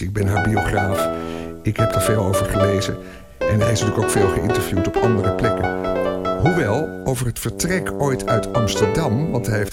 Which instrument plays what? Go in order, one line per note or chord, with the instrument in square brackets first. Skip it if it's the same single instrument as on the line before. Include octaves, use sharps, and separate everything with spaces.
[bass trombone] E2
[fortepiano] F#5
F#5
F#5
D5
E5
[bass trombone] F#2 [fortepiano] E5
[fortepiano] E5
D5
D5
E5
D5
[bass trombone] E2 [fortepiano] C5
[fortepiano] D5
F#4
F#4
G4
F#4
F#4
E4
G4
[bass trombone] F#2 [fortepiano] F#4
[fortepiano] E5
E5
F#5
E5
C5
D5
E5
F#5
[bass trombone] G2
[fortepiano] E5
D5
B4
A4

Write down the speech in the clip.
Ik ben haar biograaf. Ik heb er veel over gelezen. En hij is natuurlijk ook veel geïnterviewd op andere plekken. Hoewel, over het vertrek ooit uit Amsterdam... want hij heeft